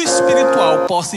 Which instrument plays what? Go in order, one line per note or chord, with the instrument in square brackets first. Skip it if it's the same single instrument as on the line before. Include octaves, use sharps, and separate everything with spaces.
[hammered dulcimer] A#2 C#3 F3
G#4 A#4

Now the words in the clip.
espiritual possa